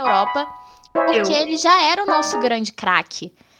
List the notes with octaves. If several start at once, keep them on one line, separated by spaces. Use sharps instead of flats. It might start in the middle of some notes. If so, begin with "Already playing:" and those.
F#5 G#5 B5 C#6 D#6
B5
E4 C5 C#5 D#5 E5 G#5
D#4 D5 G5
G#4 A#5